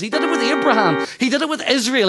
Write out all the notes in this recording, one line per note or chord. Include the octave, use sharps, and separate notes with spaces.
C#4 G4 A#4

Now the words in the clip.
He did it with Abraham. He did it with Israel.